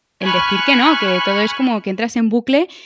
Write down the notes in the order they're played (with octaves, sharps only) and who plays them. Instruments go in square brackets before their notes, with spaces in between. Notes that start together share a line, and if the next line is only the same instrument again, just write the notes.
[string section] G#5 B5 C#6 F6 F#6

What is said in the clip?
el decir que no, que todo es como que entras en bucle